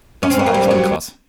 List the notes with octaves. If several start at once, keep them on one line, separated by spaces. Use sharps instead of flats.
C#4
C4
B3
A#3
G3
F#3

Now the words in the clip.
Das war halt schon krass.